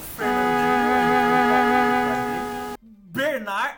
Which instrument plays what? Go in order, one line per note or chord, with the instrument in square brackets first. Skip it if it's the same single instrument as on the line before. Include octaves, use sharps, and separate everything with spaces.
[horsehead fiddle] B3 G#4